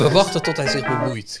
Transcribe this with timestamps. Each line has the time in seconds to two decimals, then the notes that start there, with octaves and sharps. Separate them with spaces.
0.10 F3 G3 G6
0.28 F#5
0.44 A#4 B4 G#5
0.66 A3 G4 G#4 C5 D#5 D7
0.84 D3 E4 G5
0.99 D4 C#5 D#5